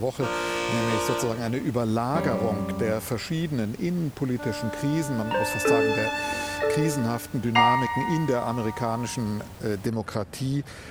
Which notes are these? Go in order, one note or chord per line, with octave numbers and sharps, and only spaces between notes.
F3 A#3 D4
F#2 G3 C#5
D4
C5 A5 A#5
C#4 A4
A4 D5 A#6
F#5 A#5 D6 A#6 C7 F7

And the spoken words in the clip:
Woche, nämlich sozusagen eine Überlagerung der verschiedenen innenpolitischen Krisen, man muss fast sagen, der krisenhaften Dynamiken in der amerikanischen äh, Demokratie,